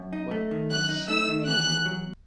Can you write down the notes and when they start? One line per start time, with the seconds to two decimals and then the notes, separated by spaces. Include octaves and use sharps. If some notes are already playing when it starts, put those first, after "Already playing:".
Already playing: F#2
0.13 D#4
0.31 A3
0.51 D#3
0.70 F#2 F#6
0.89 D#4
1.08 A3 E6
1.28 D#3
1.47 E2 F#6
1.66 E2
1.86 F#3